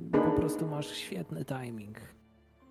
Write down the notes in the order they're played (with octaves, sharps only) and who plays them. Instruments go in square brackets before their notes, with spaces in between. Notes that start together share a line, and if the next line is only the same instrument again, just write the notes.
[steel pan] A#3 D4 D#4 G#4 B4 B5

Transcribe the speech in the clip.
Po prostu masz świetny timing.